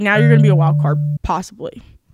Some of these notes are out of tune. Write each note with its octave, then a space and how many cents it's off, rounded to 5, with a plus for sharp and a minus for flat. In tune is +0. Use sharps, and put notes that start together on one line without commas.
D3 +10